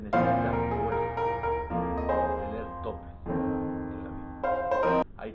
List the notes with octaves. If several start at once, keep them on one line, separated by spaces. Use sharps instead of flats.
A#2 F3 C4 C5 F5
A#4
G#4
A#4
A#4
A#4
F2 F3 A#3
D#5
G#4 C5
F2 D#3 C4
C5 F5
C5
F3 C4 A#4 D#5